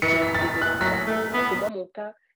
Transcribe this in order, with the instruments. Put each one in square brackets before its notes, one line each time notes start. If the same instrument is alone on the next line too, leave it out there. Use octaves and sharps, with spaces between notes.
[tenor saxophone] E3 [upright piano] C#7
[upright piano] B6
A6
B6
F#6
[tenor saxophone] F#3 [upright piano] B6
[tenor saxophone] A3
B3